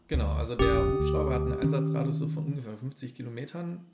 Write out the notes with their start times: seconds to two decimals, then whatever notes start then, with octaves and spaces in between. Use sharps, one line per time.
0.14 D2
0.59 E1 A#1 C#4 G4 D#6
1.00 D2
1.62 D#3 C#4